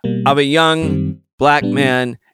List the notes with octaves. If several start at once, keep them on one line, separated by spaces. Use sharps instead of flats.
B2 G3 A#3
F#2 D#3 G3 C4
A#2 G3 B3 D4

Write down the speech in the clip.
of a young black man.